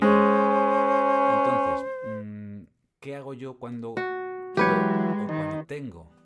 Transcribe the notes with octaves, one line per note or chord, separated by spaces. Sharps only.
G#3 C#4 C5
F#4
E3 F#3 G#3 G4 B4 C#5
D#3 D#4